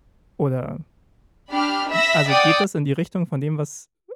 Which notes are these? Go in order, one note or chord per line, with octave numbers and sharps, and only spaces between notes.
D4 G4 B5 F6
E5 B5 E6 A#6
D5 F#5 G5 D#6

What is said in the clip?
Oder, also geht das in die Richtung von dem, was,